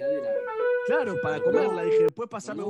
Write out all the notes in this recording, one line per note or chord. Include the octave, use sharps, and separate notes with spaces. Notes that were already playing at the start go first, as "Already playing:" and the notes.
Already playing: C#5
B4
A4
B4
A4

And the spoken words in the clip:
la. Claro, para comerla. no. dije, después pásame No.